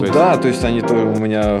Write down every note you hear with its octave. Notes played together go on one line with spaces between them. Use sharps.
E3 G3 C4 F4 C5
E3 A#3 C#4 G4 A#4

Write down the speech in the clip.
быть. да, то есть они тоже у меня